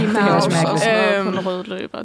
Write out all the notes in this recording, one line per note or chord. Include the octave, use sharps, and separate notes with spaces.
E3 C4 G#4 A4 D6
D3 C#5 G5 A5 F6 A#6
E3
E5 F#5 G#5 A5 C#6 D6
D#5 G#5 B5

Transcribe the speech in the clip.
Mouse Det er også og mærkeligt. sådan noget på Øhm, en rød løber.